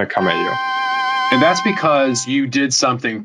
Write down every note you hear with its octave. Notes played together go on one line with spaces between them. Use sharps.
G5 C6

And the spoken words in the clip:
to come at you. And that's because you did something